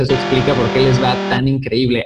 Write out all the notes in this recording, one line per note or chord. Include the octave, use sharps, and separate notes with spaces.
G3 F4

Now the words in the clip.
Eso explica por qué les va tan increíble.